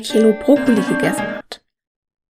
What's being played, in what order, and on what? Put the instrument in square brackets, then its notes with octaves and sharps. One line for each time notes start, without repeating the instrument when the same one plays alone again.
[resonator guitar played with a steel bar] C4 D4
A#3 C4
A#3 C4
B3 C#4
C4 D4
C#4 D#4
G#3 A#3